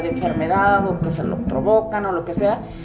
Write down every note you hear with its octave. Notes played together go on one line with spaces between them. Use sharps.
C4
A#3
G#3 C4
G#3 C4
G#3 C4
F#3 A#3
F3 G#3
D#3 F#3
F#3 A#3
A#3
G#3 C4
G#3 C4